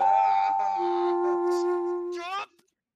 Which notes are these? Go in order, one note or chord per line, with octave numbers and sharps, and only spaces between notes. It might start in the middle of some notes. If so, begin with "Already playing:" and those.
G5 A5
F4